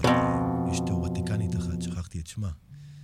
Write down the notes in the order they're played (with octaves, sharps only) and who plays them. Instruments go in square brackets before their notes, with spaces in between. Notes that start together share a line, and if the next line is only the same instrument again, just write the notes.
[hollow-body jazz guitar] F2 B2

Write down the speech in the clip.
אה, אה, יש תיאורטיקנית אחת, שכחתי את שמה,